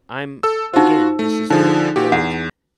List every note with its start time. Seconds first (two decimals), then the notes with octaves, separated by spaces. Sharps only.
0.43 A4 E6
0.74 D#4 F4 F#4 C5
1.19 A3
1.50 D3 F3 D#4 G#4
1.96 A#2 F#4 G4
2.12 E2 F#5